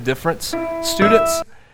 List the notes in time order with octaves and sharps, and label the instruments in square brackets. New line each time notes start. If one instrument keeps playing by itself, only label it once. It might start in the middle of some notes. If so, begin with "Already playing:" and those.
[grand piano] E4
[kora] E5